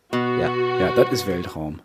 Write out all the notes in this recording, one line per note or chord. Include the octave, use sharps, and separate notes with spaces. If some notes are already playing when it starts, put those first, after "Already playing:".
B2 F#4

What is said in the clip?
Ja, Ja, das ist Weltraum.